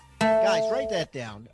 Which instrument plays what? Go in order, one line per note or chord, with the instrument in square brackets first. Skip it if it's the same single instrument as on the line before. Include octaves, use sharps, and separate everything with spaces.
[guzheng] A3